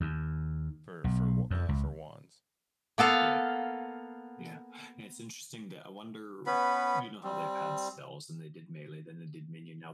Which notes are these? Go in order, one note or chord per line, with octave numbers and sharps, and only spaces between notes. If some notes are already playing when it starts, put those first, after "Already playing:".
D#2
B1
F2
C#2
A#3 B3 A4 F5
B3 C#4 B4 B5
G3 C4